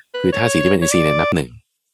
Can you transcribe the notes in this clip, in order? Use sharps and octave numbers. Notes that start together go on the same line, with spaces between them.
B4
C#5
C#5
D5